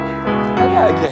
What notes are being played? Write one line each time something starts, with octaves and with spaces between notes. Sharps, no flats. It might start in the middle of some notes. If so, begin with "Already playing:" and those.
Already playing: C#2 E4
B2 G#3 B3
F#2 F#4
E3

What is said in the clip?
Nei, det er jeg ikke.